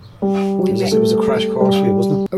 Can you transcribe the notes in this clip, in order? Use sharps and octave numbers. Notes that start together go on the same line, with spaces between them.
G3
A3
G3